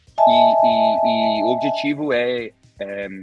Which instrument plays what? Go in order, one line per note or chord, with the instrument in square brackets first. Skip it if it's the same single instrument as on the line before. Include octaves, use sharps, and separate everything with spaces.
[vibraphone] D#5 E5 G#5 A5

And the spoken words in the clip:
e, e, e, o objetivo é, é